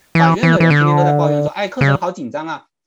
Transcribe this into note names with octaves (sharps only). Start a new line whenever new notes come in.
E3
E3
E3
D3
C#3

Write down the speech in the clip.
法学院的人天天都在抱怨说，哎，课程好紧张啊，